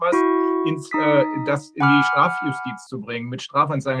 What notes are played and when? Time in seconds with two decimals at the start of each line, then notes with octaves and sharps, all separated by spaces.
0.12 E4 F#4 C#6
0.91 D#4 D#6 B6
1.80 F#5 G#5 B5 D6 F6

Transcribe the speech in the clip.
was, ins, äh, das in die Strafjustiz zu bringen, mit Strafanzeigen?